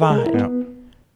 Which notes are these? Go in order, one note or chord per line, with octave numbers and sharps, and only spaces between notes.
A4
G#3
A#4
E4
B3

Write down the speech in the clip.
Wahrheit. Ja.